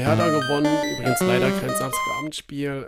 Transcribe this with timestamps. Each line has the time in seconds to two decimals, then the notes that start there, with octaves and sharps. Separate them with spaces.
0.06 A2
0.20 D#5
0.42 G6
0.65 D4
0.83 B6
1.06 F5
1.21 F#3
1.44 G3
1.69 D#5
1.93 C6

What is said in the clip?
Hertha gewonnen, übrigens leider kein Samstagabendspiel,